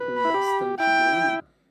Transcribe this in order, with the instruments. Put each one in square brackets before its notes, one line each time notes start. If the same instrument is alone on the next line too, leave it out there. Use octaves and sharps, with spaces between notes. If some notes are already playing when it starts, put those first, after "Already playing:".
Already playing: [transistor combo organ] B4
[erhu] B5
[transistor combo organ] E4
G4
[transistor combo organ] E4 [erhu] G5